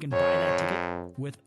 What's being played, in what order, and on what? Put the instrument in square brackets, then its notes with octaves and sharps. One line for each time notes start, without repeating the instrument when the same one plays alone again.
[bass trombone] F2 [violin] C#5